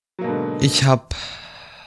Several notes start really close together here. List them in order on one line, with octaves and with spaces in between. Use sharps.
F#3 A#3 B2 G#2 D3